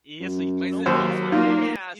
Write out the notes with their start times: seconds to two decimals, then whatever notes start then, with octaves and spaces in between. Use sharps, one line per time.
0.20 F#2
0.86 D#2 F#3 C5
1.32 A#3 D#4 F4